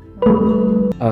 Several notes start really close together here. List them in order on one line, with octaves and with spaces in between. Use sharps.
B4 A3 G3